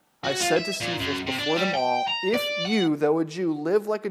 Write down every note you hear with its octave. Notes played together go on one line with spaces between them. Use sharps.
F#4
F4
E5
A#2
F#2
C3
D4
G3
G5
A#5
D5
F#5